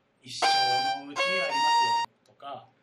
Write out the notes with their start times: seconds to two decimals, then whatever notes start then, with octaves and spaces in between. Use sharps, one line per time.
0.42 G5
1.16 C#5
1.51 A#5